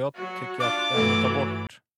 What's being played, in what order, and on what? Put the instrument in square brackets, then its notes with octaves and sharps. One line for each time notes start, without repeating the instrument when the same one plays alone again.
[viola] F#3 F#4
[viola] D4 F4 [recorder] D6
[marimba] G2 A3 A4 [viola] E3 F#3